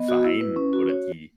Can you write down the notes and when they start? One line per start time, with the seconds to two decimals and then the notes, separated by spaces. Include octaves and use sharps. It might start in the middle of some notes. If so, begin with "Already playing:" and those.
Already playing: B3 D#5
0.08 F#4
0.25 E4
0.41 B4
0.56 C#4
0.73 F#4
0.89 C#5